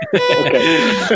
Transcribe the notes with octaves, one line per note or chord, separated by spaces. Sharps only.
B4
B4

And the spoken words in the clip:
okay.